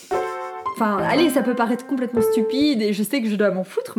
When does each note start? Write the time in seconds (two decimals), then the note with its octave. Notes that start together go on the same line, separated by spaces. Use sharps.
0.11 F#4 A4 C5
0.66 C6
0.98 A1
1.17 C4 F#7
2.17 A4